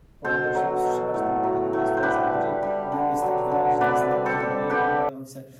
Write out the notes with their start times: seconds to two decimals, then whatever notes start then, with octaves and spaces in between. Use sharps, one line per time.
0.24 B2 A4 C5
0.55 F#3
0.84 B2
1.14 A2
1.43 F#3
1.73 A2
1.97 C5
2.03 D3 G4 B4
2.33 G3
2.63 G3
2.92 D3
3.22 F#3
3.51 D3
3.81 C3 B4 D5
4.11 G3
4.26 A4 C5
4.40 G3
4.70 D3 G4 B4